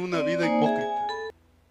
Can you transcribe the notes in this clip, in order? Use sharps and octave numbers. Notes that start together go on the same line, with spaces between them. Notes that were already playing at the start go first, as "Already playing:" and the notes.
C4 D5
A#3 D#4 C5 D5 G#5
G#4 E5 G#5
G#5
A4 B5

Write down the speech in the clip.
una vida hipócrita.